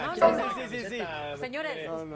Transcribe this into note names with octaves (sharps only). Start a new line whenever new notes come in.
A#2 G#3 B3 E4 C#5 E5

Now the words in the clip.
No, no, quítense no. la Sí, sí, sí, sí. camiseta, Señores,